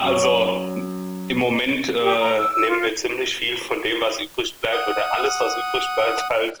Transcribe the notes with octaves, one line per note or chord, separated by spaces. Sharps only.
F#2
G4
A#5
E6
E6
F4
F#5 D#6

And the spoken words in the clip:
also im Moment äh, nehmen wir ziemlich viel von dem, was übrig bleibt, oder alles, was übrig bleibt, halt